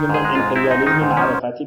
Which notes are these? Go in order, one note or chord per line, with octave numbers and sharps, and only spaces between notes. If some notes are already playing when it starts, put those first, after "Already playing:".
Already playing: D#3
G#2 G#4
G#3
G#2 F4
C4 E4
G#2 D#4
D#3 D#4
G#2
F3 C#4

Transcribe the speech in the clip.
نمی‌دونم امپریالیزم معرفتی